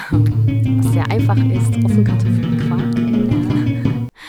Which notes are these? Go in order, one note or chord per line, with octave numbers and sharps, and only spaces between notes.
A2 D4
A2
A2 C#4
A2 C4
A2
C#4
A2
A2 C#4
A2 C4
A2 B3
A2 A#3
A2 G#3
A2 F#3
A#2 F3
A#2 E3
D#3
A#2
D3
A#2 D#3
A#2 A3
A3
A#2 G#3
A#2 D4
A#2 D4
A#2 C#4
A#2 B3